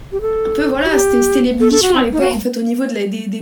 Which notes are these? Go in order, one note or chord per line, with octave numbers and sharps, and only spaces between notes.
G4
A4
F#4
G4
A4
A4
F#4
C4
D#4
F#4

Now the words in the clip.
Un peu voilà, c'était l'ébullition à l'époque en fait au niveau de la, des, des,